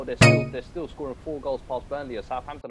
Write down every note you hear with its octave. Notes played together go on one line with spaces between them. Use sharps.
A#2 C#3 D#5 C#7 D#7